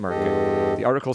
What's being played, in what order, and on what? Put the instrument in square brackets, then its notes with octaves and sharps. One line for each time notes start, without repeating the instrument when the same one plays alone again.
[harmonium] E2 G2 G4 A4 D#5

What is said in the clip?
Market. The article